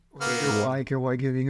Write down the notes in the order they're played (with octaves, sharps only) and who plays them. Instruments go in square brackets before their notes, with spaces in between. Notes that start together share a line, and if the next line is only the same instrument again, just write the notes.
[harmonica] A#3 B3 F6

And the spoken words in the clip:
Oye, Qué guay, qué guay, qué bien.